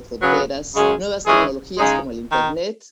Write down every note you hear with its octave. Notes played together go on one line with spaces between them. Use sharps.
C#3 F#3 B3
F#2 C#3 G#3 C#4 G#4
E3 G#3 C#4 G#4
C#3 G#3 D#4 G#4
D#3